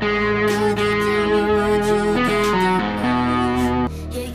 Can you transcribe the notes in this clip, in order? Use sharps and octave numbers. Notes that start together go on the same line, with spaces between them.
G#3
G#3
B3
G#3
F#3
G#2
B2